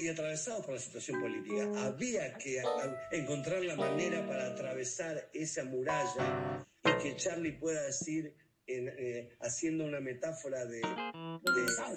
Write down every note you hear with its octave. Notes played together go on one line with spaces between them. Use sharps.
D4 F#4 G6
G#3 G#4
A#3 B3 D4 A4 D#5
E5
G3 A#3 E4 D#5
C#5 F#5 B5
G1 G2 C3 D4 F#4 E5
B1 F3 A3 C5 D#5 A#5
F#3 D#4 A#4
A#3 G#4 C5
E3
C4 F6
F#6